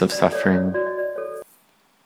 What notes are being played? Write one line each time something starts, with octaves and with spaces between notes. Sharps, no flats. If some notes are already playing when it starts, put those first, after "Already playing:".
D5
A4 C#5 D5
C#5
F#4 D5
D#5
D5
A4 C#5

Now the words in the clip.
of suffering.